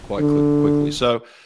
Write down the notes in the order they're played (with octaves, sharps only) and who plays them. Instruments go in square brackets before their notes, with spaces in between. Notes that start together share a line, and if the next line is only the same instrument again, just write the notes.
[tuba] D3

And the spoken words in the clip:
quite quick, quickly. So